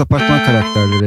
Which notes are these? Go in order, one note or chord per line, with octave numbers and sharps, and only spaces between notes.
A3 G5
C6